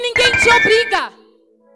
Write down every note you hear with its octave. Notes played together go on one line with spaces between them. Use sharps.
C7
G6
D7
C#7
A6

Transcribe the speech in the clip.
ninguém te obriga.